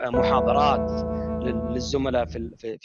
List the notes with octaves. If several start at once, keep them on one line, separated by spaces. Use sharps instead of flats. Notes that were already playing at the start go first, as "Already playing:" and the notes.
A1 D#2 F#3 A3 B4 E5